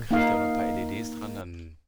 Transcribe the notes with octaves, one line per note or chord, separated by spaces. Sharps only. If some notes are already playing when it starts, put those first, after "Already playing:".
A#3 D#4 F5